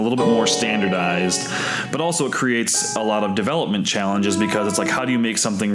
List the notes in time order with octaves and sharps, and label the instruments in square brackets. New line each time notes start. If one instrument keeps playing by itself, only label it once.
[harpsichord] D3 B4 [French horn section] F#3 C#4 G#4 [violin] F#4 [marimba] A#4 G5
[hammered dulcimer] G#4 G5
[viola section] E4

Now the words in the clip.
little bit more standardized, but also it creates a lot of development challenges because it's like, how do you make something